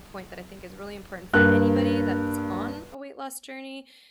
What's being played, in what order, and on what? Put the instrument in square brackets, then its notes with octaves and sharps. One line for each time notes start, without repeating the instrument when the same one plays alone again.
[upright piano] G2 A#3 F#6